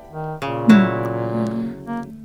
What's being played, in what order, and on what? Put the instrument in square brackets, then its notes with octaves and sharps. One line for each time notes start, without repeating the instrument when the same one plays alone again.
[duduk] D#3
[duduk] A#2 [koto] C#3
[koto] F#3 E4
[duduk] A#3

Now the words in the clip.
嗯嗯。